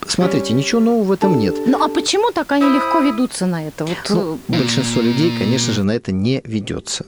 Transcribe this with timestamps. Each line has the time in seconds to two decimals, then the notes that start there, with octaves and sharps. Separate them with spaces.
0.21 G3 C#4
1.22 D4 G4 A4 A5
2.61 E4 C5 B5 D#6
4.53 A#2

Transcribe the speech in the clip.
смотрите, ничего нового в этом нет. Ну а почему так они легко ведутся на это? Вот... Ну, э, большинство людей, конечно же, на это не ведется.